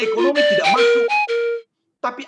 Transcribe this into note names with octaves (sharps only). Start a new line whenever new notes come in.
A4
F4
D5
G5
A#4
G#5
A#4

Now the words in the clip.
ekonomi tidak masuk. Tapi